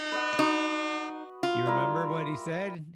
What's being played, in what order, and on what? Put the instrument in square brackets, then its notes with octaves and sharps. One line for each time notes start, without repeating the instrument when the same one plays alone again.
[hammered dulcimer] B4 D#5 F#5
[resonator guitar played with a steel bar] D#4 [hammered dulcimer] F#4
[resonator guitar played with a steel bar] F4
[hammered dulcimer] G3 E4 A#4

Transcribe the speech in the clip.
Do you remember what he said?